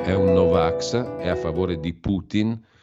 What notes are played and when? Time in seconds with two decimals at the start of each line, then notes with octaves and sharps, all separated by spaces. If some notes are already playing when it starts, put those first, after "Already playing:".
Already playing: E2 C#3 E3 G3 B3
0.27 E5
0.53 C#5
0.62 D5
1.06 D4
1.19 E4
1.31 F#4
1.55 F#4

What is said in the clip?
È un Novax, è a favore di Putin,